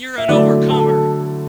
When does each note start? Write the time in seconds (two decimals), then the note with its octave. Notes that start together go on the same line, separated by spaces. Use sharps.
0.18 E5
0.28 D3 F#3 A3 E4 D5
0.70 A4